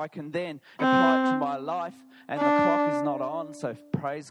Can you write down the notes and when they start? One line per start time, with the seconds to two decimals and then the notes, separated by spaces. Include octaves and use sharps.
0.80 C4
2.37 D4